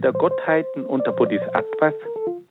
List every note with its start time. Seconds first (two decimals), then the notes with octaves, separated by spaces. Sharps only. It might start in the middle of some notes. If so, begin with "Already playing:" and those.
Already playing: A2 E3 G3
0.15 C5
0.31 C5
0.47 C5
1.00 D5
1.10 A#2 F3 C5
1.26 D5
1.42 C5
1.58 A4
2.05 A#4
2.16 A4
2.27 F4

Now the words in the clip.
der Gottheiten und der Bodhisattvas.